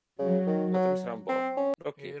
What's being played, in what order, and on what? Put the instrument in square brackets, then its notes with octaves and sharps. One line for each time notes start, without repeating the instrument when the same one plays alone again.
[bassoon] C#3 [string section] F#3
[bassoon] D#3
F#3
C4
C#4